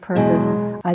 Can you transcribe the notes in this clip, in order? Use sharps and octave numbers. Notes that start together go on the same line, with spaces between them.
E2 B2 F#3 G#3